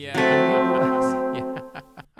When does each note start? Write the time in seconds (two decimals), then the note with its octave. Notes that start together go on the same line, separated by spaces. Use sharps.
0.14 F#3 A3 C4